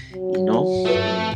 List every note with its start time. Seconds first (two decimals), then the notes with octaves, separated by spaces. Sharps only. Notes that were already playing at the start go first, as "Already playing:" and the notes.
0.13 F#3
0.85 A3 F4 B4